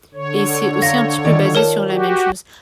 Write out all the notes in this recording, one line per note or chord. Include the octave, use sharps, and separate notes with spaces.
D3 C#5
C5 F5 A#5 A#6
D#3 F4 D5
A#4 C#5 A5
F#4 G4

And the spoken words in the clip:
Et c'est aussi un petit peu basé sur la même chose.